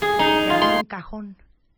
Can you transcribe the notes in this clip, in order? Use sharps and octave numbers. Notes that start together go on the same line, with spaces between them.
G#4
D#4
F4
C6